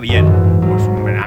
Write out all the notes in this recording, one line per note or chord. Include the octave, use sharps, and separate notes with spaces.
F#2
D#3
G#2 E3
G#2
G#2 F#3
G#2
G#2